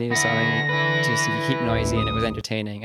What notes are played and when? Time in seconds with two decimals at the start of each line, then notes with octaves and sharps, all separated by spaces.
0.11 D3 B3 E4 A#6
0.69 E4 B4
1.65 A1 D2
1.96 D#6